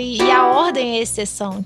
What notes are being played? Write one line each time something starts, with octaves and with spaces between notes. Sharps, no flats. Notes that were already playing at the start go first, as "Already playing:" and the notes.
E4 F#4 G4 D5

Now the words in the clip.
E, a ordem é exceção.